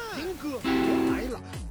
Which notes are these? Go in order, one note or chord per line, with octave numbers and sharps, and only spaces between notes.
C4 E4 F#4 G4